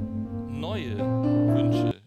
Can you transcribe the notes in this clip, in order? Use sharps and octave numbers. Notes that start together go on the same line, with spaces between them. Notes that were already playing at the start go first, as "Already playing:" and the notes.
Already playing: G2 A3 C4
A#3
G2
A#2 C4
D4
A#2
E4
A#3 F4